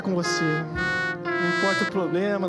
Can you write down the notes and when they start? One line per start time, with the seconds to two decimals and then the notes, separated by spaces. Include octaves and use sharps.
0.23 G#4
0.76 F#4
1.27 E4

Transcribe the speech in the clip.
com você. Não importa o problema,